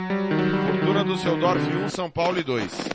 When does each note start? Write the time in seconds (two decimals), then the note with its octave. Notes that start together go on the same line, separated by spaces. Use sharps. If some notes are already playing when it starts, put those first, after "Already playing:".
Already playing: F#3
0.10 G3
0.31 D#3
0.39 F#3
0.53 G3
0.68 F#3
0.82 D#3
0.92 G3
0.96 F#3
1.25 D#3
1.44 C3
1.55 D3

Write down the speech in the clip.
Fortuna do Seudorf 1, São Paulo 2.